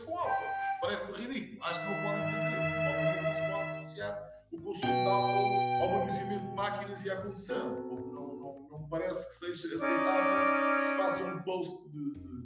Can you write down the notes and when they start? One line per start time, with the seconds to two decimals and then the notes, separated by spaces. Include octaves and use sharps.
0.24 G5
1.64 D#3 E5
4.83 B2 G5
7.49 B3 C4 F#4 A4 A#4
9.79 C#4 D#4 D5 D6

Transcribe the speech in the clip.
com álcool. Parece-me ridículo. Acho que não podem fazer. Obviamente não se pode associar o consumo de álcool ao manuseamento de máquinas e à condução. Como não, não, não me parece que seja aceitável que se faça um post de, de,